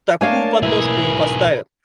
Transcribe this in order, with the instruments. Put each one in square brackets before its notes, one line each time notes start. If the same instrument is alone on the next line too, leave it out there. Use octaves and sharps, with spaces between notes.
[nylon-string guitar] A3 A#3 G#5 [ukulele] D4 C#5 F5 [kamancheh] A#4 A5
[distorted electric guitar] B1 G#4 [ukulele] E4 [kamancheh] A#4 B4